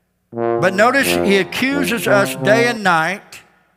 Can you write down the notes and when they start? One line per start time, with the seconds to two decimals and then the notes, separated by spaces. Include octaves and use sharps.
0.35 A#2
1.03 F2
1.71 F2
2.06 C3
2.40 C3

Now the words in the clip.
But notice he accuses us day and night,